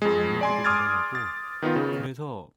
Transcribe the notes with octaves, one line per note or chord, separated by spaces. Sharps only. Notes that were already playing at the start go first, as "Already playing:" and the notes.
F2 G#3
D5 G#5 C6
C6 D6 D#6 F6 G#6 A6
A6
D#3 B3 D#4 F4
C#3